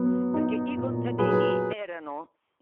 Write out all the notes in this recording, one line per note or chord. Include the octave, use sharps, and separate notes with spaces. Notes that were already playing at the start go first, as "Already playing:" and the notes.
Already playing: F#3 B3
D#4
A#2
F#3 G#4 B4